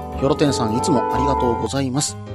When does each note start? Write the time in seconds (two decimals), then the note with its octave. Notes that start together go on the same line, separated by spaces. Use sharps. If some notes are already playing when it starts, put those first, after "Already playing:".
Already playing: D3 G3 B3 D4
0.19 G#4
0.46 A4
0.74 D3 G3 B3 D4 A4
0.95 B4
1.16 C5
1.37 A#4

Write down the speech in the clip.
ヒョロテンさんいつもありがとうございます。